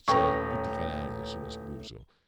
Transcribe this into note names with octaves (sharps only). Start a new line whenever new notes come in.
D#1 A2 C#4 A4 B4 G5 A#5 C#6